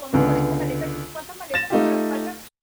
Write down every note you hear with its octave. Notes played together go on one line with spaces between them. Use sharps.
C#2 D3 B3
A6 A#6 E7
A3 D#4 F4 G4